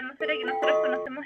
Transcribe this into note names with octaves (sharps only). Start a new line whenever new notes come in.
A4 C#5
F4 G5
F4 F#4 A4 D#5 C#6